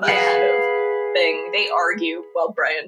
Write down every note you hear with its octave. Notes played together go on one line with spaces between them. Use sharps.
G#4 B4 F5 F#5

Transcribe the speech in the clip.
that Yeah. kind of thing. They argue while Brian